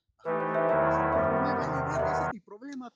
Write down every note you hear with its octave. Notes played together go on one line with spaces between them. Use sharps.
E3 A3 D#4 G4 B4
C5
C5 E5
E2 D#3 F#3 A3 E4 C5 E5
F#2 D#3 G3 B3 C5 E5
E2 C3 D#3
E5
E2 D#3 F#3 B3 D#5 F#5